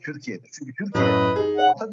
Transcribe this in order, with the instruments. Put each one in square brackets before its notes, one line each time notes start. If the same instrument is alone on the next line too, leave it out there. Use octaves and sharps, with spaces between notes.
[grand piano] F#2 A2 F#3 [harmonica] B4 D#5
[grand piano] D#4 G#4
[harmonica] F#5